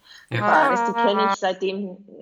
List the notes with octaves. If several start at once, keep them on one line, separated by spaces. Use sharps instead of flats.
G#3
D#4
C#4
B3
A#3
A#3
G3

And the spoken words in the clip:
ja. gefahren ist. Die kenne ich seitdem,